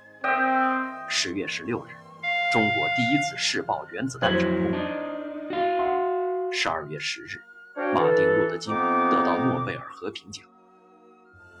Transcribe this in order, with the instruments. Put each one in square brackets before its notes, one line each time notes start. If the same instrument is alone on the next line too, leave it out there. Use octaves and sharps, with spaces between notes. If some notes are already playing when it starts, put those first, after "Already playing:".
[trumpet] C4 [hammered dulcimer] D#5 E5 G5
[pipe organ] F5
[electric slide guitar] F2 F#3 E4 [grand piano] C5 G#6 F#7
[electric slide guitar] D4 D#4
F#4 F5
[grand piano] E5 F#5 C6
[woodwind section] D4 F#4 C5 C#5 F5 G5
E3 A4
F2 B3 C4 D#4 D6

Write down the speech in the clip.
十月十六日。中国第一次试爆原子弹成功。十二月十日，马丁·路德·金得到诺贝尔和平奖。